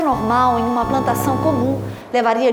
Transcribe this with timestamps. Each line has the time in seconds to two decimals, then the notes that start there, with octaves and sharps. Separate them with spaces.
0.12 F2 C3 A5 C#6
0.83 C2 G#2